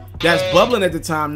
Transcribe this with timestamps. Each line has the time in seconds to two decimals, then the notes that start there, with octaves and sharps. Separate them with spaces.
0.21 F3
0.30 F#3 C#5
0.53 D3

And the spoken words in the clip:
that's bubbling at the time.